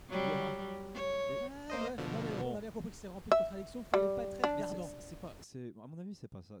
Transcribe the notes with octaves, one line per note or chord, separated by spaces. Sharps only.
F#3 G3
C#5
A#3 C5 D#5
B2 D3 F3
E5
G3
D4